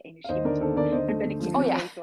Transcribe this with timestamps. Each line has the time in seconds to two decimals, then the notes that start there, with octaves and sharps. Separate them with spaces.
0.24 F5
0.29 D#2 C5 D#5
0.45 D3 A#4 D5
0.60 D#2 A4 C5
0.76 D3 A#4 D5
0.92 D3 C5 D#5
1.08 A3
1.24 D3
1.40 F3
1.56 C4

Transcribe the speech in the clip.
energie? Want daar ben ik niet oh, vergeten